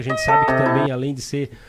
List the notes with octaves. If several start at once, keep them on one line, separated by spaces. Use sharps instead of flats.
D#5
A4
C3
E4